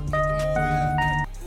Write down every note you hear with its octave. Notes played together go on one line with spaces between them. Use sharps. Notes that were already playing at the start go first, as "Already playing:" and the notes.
Already playing: D#2 D3
D#5
D#2 D3 F#5
A#5